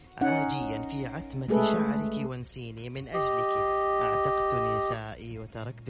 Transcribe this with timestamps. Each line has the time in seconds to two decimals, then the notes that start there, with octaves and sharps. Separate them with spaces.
0.21 C#4 D#4 F#5
1.48 G#3 A3 G#4 A4 B4
3.14 G4 D#5